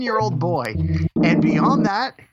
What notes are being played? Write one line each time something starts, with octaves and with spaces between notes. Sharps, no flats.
B4 C5 A5
B2
F2 D#3 E3
E3 F#3 A3 A#3 D4 D#4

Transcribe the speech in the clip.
year old boy. And beyond that,